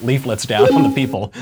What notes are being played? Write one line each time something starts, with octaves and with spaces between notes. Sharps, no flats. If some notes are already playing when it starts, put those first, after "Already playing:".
G#4
C5
C#4